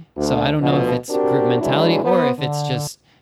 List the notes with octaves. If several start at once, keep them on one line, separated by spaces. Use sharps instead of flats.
D2
D2 B2 F3
C4 D4 F#4 G4 A#4
E3 F#3 G#3 D4 E4 F#4
B3 C5
D3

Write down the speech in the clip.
So I don't know if it's group mentality or if it's just